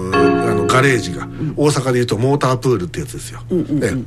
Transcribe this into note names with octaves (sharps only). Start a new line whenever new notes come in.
F3 C#4 F4 G#4